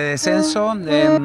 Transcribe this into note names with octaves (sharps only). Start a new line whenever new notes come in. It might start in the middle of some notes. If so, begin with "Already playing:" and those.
D#4
D4
D#4